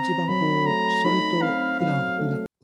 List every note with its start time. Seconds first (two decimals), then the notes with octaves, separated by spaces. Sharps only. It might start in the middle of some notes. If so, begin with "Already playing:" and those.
Already playing: C4 A#5
0.28 F#3 B5
0.66 A3 A#5
1.04 D#4 B5
1.42 C4 F5
1.80 F#3 F5
2.18 A3